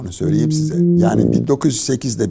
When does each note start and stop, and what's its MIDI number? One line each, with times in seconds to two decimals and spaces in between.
0.22 0.68 51
0.73 1.09 53
1.11 1.38 34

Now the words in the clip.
onu söyleyeyim size. Yani 1908'de